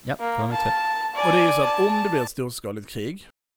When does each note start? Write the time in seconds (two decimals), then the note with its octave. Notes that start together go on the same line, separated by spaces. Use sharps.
0.20 A#3
0.52 A5
1.16 D5 G#5
1.65 A5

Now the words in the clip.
Ja, det var mitt fel. Och det är ju så att om det blir ett storskaligt krig,